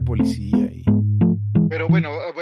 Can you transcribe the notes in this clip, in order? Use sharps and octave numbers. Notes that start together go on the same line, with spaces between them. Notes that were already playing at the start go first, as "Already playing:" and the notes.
Already playing: E2 B2
A3 C4
G#3 B3
G#2 G#3 B3
F3 A3
E3 G#3
E3